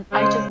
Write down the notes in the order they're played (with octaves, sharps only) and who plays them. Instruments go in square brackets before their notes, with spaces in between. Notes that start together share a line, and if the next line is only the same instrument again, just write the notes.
[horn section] C#3 G#3 C5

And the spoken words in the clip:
and I just